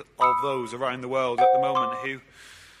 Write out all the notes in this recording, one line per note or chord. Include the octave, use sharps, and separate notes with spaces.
B5 D#6 E6 C#7
C5 F#5
C6 D6